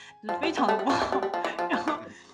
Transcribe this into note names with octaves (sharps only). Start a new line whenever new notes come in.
F3
G3
B3
A3
G3
F3
E3
G3
G3
F3
E3
F3
F3
E3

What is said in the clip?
就是非常的不好，然后